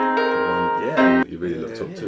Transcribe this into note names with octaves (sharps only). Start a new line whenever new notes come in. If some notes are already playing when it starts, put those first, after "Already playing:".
Already playing: C4 D#4 G#4
A#4
C4 D#4 G4